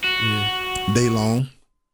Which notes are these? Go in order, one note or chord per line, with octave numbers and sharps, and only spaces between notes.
F#4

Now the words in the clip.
Yeah. day long.